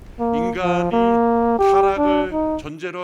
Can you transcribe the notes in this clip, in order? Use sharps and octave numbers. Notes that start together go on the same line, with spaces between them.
A#3
F3
A#3
G4
D4
D#4